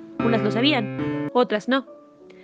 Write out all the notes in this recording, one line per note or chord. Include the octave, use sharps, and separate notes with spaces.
C3
D3